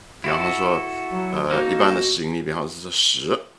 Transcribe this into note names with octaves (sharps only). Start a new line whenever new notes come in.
E4 F#4 A4
F#3
A#3 D#4 F#4 A4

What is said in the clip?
比方说，呃，一般的市盈率，比方是说十，